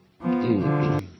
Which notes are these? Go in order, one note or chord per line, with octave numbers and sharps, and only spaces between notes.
F3 B3
D3 F3